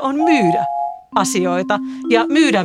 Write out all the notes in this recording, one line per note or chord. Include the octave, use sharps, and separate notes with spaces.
F5 F#5 G#5
C4
E4